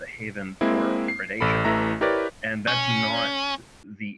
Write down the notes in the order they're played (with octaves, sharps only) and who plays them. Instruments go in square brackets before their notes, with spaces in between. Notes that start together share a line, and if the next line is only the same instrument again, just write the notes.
[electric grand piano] G#3 A#3 C4 E4
C7
A1 A4 B5
A1 E3 A3 E5 A#5 A#6
E4 G4 A#4 B4 C#5 D5
[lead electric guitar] C#4